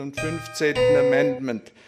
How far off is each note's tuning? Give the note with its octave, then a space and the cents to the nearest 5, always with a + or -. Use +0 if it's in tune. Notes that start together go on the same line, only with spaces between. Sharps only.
D#5 +0 G5 +25
B3 +30 A#5 +0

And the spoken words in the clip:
und 15. Amendment,